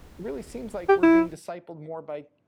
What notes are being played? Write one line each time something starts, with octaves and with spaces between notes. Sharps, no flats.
G4
E4